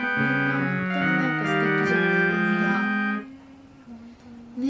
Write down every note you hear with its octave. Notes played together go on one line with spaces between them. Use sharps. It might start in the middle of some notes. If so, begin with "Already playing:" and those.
Already playing: B3 G5
C#3
F#3
F5
D#3 F#5
F#5
G3 F5
F#5
F3 G5
G#5
G5
G#3